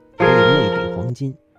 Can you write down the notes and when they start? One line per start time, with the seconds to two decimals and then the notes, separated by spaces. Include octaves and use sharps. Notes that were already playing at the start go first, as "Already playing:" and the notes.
0.20 F3 G#4 A#4